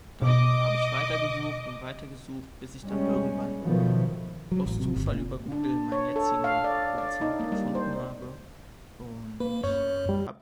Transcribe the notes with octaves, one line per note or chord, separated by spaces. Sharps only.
B2 D#5 D6
G3 G#3 C#4
B2 D#3 F3 F#3 A3 B3
F#3
A1
C3
G1
A#2
D4
C#5
A4
F5
D5
D5
D#4
A#3
G3
C5
A#3 B4
F#2 C#5
G3